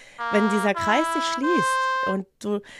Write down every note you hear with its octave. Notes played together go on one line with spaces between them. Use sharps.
A#3
E4
C5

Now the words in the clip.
wenn dieser Kreis sich schließt und du